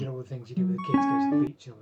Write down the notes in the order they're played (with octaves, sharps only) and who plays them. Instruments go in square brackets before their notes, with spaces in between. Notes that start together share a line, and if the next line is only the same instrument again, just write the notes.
[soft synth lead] F#3
C#6
[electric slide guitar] C#4 G#5
[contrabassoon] D3 [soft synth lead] D5